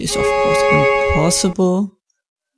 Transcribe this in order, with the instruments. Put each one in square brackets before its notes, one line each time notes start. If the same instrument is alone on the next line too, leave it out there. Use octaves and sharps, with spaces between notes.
[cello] G#4 C#5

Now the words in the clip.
is of course impossible.